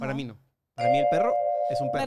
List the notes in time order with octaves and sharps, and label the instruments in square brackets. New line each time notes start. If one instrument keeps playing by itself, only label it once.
[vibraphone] C5 D5 F5